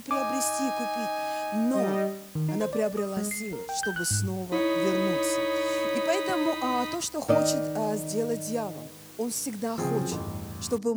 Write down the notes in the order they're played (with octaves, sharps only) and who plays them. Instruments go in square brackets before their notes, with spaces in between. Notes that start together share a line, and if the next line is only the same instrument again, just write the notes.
[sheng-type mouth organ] D#4 [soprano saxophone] G#5 [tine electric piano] D6
[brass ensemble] G3 D#5
[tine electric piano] D#3
D#4
C5
D5
D#6
G#3
C7
A#4
G5
G6
F#6
G#2
[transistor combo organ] D#4 B5 [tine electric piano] E4 [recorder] C#5
[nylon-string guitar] D#3 D5 D#5
[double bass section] C#3 F#3 [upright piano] F3 C4 G#4
[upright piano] A1 [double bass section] E2 G2